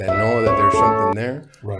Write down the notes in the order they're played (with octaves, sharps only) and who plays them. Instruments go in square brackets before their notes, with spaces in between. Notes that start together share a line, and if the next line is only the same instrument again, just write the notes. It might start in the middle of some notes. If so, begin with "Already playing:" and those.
[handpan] E5
C#5
A4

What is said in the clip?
that know that there's something there, Right.